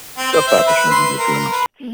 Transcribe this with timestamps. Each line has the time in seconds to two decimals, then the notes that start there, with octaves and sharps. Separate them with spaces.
0.18 C4
0.32 C5
0.47 E5
0.67 B4
0.91 C6
1.18 A#4
1.52 B4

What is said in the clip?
достаточно будет для нас.